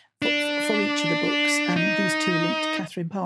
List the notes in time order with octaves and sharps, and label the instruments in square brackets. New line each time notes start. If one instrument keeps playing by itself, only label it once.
[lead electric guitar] D4
D#4